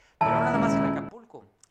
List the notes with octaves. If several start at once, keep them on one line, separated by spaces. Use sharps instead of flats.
D#1 A#2 E4 A5
C#2